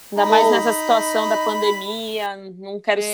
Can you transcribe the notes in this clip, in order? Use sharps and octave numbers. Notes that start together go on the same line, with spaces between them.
D#4 B5